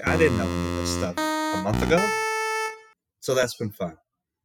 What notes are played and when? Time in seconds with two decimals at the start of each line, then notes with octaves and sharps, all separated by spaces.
0.07 F2
1.17 D#4
1.72 B1
1.98 A4